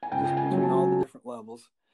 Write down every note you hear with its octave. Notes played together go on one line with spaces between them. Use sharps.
G#5
C#2 G5
G#5
F#3
A5